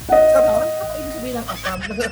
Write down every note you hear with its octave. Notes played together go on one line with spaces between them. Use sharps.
D#5 F#5